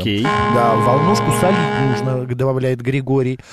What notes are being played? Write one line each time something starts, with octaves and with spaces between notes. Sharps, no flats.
A#2 C#3 G#3 A#3 C6